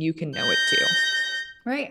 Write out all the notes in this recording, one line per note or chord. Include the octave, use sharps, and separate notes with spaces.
G6 A#6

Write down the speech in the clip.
you can know it too right